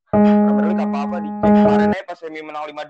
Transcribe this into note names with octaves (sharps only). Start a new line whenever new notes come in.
G#3
G#3
G#3